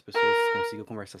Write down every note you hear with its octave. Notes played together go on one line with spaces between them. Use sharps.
A#4